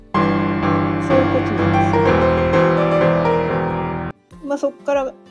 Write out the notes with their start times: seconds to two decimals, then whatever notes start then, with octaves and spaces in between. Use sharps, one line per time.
0.14 G1 G2 E3 C6
0.62 G1 G2 E3
1.10 G1 G2 E3
1.58 G1 G2 E3
1.74 G5
1.93 A#4
2.05 E1 E2 E3 C5
2.21 C5
2.37 C5
2.53 E1 E2 E3 C5
2.77 D5
2.91 D5
3.01 E1 E2 E3 C5
3.25 A#4
3.49 E1 E2 E3 C5